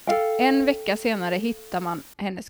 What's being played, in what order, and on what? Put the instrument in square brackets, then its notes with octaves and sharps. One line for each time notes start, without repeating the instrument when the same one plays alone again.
[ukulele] A4 F5 G5